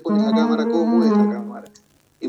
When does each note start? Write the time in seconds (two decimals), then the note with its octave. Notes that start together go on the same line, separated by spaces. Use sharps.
0.09 G#3
0.21 A3
0.32 A3
0.42 A#3
0.53 A3
0.65 A#3
0.76 A3
0.87 A#3
0.99 A3
1.10 G#3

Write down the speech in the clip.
pones la cámara, cómo es la cámara. Y